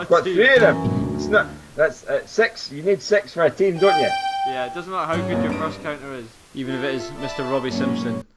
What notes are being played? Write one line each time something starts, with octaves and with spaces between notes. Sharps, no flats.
F#2 E3
G#2 B2 F#3
D2
G5
G#2 F#3 C#4
F1 A#1 D#2
G2 D#4 D#5 D7
F4 A4 E5
D5 E5 A5 B5
G#2 B2 F#3 A#3 C#4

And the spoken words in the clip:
We've got team. three of them. It's not. That's uh, six. You need six for a team, don't you? Yeah, it doesn't matter how good your first counter is, even if it is Mr. Robbie Simpson.